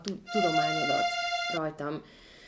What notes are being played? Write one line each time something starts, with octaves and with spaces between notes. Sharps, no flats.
F5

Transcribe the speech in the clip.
tu- tudományodat rajtam.